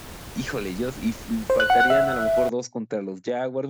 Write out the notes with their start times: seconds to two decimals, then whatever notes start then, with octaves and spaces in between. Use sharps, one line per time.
1.50 C5
1.60 F#6
1.70 F#5
1.80 F#6
1.90 E5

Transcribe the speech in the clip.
Híjole, yo, y faltarían a lo mejor dos contra los Jaguars.